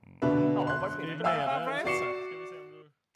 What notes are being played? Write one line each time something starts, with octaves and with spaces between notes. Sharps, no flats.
B2 D3 D4 B4 E5
C6 F#6
E5 F5 G#5 E6
F#4 D5 C#6 C7 C#7 E7